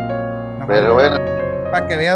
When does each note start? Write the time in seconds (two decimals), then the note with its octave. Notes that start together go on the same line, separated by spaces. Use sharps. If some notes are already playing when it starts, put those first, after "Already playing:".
Already playing: A#1 A#2 F#3 C4 D#5 F5
0.09 C#5
0.77 F#1 F2 C3 F#3 C#5
0.90 C#5
1.02 D#5
1.14 C#5
1.27 C#5
1.39 C5
1.52 C#5
1.65 D#5
1.77 F2 C#3 F3 D#5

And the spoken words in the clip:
Pero bueno. Para que veas,